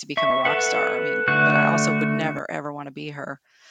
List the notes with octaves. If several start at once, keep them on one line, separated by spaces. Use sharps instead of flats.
E5 C#6
A4 B4 F#5
D3 A3 F#4 F#6